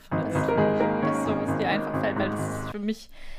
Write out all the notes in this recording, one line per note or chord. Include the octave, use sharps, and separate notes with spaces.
G#1 D#4
G#1 D#4
A#4
G#1 G#3 G#4
D#3 A#3 A#4
D#3 C#4 C#5
G#1
G#1
G#2
G#1
G#2
G#1